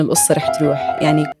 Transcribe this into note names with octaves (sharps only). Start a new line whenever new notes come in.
G#5
G5
E5
F5
E5
F#5
F5
E5
F5